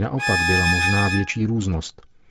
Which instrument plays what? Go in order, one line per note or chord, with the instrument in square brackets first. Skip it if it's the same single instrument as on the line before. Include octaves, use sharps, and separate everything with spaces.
[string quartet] G#5 D#6 A6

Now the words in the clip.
naopak byla možná větší různost.